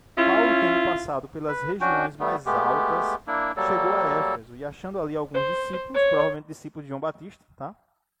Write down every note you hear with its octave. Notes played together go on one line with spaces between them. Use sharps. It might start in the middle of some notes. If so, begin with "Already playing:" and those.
C#4 E4 F4
B4
C#4 D4 F#4 G5
G3 A3 B3
G#3 A3 B3 G4
A#3 D4 E4
F#3 G3 A#3 A4
C5
C#5